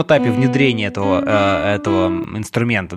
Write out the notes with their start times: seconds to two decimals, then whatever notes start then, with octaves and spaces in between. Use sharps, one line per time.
0.16 B3
1.02 C#4
1.30 D4
1.86 E4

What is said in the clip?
этапе внедрения этого, э, этого инструмента,